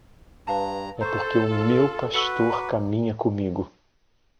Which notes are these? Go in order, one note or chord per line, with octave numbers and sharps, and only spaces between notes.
G2 B4 F5 A5 A#5
A4 C5 A#5 C#6
F4
F#4 B4 C#6 E6 C#7
A#5 D6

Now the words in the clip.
é porque o meu pastor caminha comigo.